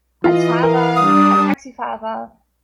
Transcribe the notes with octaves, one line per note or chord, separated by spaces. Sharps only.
E3 F4 D#5
A#4 F5
G3 D4 D#6